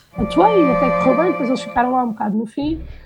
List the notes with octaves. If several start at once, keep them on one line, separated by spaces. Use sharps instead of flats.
F3 D5